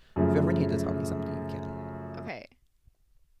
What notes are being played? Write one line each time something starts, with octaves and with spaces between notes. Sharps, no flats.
F#2 C#3 F3 A3